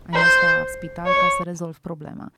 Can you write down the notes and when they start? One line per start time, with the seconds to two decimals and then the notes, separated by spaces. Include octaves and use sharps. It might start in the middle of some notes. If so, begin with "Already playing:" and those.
0.14 C5
1.05 C#5